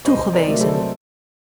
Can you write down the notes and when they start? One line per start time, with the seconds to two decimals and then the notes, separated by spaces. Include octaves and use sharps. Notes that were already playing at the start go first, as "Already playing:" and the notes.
0.05 C2 C5 D#5
0.34 A#4 D5
0.47 C3 F#3 A3
0.61 A4 C5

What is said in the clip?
toegewezen.